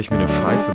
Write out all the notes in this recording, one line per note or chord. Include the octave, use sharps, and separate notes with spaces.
D2 D4
F#3 D4
G#3 D4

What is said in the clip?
ich mir eine Pfeife